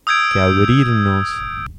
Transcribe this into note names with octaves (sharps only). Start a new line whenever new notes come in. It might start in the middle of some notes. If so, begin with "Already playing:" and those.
D#6 E6 G6 G#6 D7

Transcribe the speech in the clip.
que abrirnos